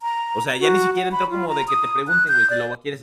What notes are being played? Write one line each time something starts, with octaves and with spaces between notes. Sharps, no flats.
A#5
F#4
F#5
B5
F4
A#5
D#6
F#6
G6
D5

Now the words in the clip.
O sea, ya ni siquiera entró como de que te pregunten, güey, si lo quieres